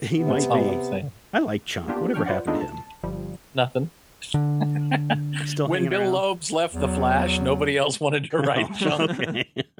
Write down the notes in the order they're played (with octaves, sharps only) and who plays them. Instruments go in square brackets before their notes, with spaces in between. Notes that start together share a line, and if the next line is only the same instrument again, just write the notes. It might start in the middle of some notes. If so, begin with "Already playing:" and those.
[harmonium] C3 B3
[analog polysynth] A#3 B3 D4 F4 G4
F3 C#4 D4 G5 C#6 F6
F4 B4 C5 D5 F#5
G#3 B3 D4 D#4 F4 A4
A5
G1 F3 G3
[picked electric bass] D3
[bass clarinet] E2 [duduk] F#3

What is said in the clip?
He That's might all be. I'm saying. I like Chunk. Whatever happened to him? Nothing. Still when Bill around? Loebs left the Flash, nobody else wanted to write Oh, Chunk, okay.